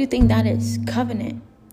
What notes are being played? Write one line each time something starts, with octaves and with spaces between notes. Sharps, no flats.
G#2 A#3